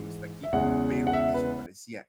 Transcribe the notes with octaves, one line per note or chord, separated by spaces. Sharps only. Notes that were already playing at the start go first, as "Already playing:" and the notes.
Already playing: G#2 E3 G#3
E5
E2 C#3 G#3 F#5
F#5
E5
B4